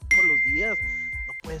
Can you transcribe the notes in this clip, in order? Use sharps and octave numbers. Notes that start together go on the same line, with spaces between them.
C7